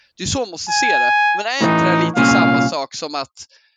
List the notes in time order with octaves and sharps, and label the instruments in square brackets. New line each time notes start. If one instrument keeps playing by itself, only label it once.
[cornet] G#5
[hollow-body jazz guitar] A2 D#3 E3 [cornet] D#4
[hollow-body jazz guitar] C2 A#2 C#4 [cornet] F5